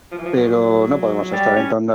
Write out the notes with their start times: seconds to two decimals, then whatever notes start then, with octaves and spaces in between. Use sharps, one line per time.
0.12 F3
0.18 E3
0.26 F3
0.35 F#3
1.33 G3
1.56 C#4